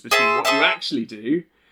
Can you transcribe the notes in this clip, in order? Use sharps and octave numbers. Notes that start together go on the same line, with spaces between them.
G#4 C5 E5 A5
G#4 C5 E5 A5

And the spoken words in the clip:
between what you actually do